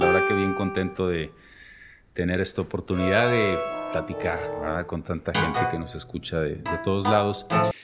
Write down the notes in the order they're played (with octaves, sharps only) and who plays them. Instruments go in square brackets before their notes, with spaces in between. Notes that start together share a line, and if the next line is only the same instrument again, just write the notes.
[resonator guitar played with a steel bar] G4
[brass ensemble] B4 [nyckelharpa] C#5 E5
[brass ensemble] F3 B3 D#4
[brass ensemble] A#2 D#3 [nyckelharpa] A4
[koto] G#3 F4 B4 C#5 F#5 G5
B2 F#4 D#5
E4
G3 B3
A2 C#3 F3 A3 A4